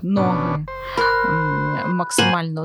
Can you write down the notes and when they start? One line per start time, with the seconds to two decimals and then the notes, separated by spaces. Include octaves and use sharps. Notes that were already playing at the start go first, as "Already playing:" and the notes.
0.17 G#2 B2 C#4 D4
0.33 F#1
0.68 C5
0.97 A#4 B5 F#6
2.18 G#2 A#3 C5 F#5 G#5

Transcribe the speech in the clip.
ноги максимально